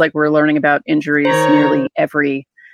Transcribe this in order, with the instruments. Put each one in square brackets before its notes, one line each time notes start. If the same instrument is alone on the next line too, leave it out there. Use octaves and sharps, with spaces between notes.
[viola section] D#3 C#5 A#5 [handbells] C5